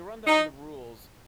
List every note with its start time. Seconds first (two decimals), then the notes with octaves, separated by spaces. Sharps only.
0.25 D#4